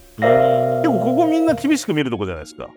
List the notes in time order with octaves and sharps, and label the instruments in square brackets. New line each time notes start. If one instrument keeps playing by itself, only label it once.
[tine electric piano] A#4 C5 D5 E5 F5 A#6